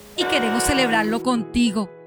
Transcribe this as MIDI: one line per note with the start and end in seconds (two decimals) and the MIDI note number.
0.20 0.92 50
0.20 0.92 52
0.20 0.92 62
0.20 0.92 66
0.20 0.92 70
0.20 0.92 72